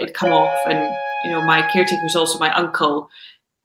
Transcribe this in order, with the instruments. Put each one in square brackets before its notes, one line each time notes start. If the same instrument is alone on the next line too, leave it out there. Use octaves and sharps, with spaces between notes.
[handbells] C#5 F5 D7 [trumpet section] G#5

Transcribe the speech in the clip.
had come off. And you know, my caretaker was also my uncle.